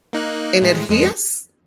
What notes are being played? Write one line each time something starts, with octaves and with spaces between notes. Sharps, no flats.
A#3 D#4 F#6
A2 G#3
F2 G#3 C#7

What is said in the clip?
energías,